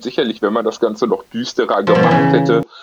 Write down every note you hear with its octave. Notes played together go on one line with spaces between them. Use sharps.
F3
B2
E3
C#3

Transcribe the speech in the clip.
sicherlich, wenn man das Ganze noch düsterer gemacht hätte